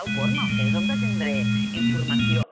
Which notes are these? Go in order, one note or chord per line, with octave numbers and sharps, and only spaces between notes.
B2 G#3
G#3
G3
A#2 G#3
A#2
A#2
B2 A#3
A#3
A#2 G#3